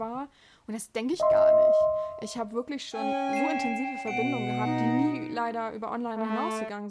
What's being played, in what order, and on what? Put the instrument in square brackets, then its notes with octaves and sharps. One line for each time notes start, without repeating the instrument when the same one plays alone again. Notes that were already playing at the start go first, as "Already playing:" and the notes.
[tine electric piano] D#5 E5 C6
[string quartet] C#4 G#5 [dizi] G5
[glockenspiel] C7 E7
[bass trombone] B2 [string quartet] F#5 [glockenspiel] D7
[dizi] D#4
[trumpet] A3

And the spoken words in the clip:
wahr? Und das denke ich gar nicht. Ich habe wirklich schon so intensive Verbindungen gehabt, die nie leider über Online hinausgegangen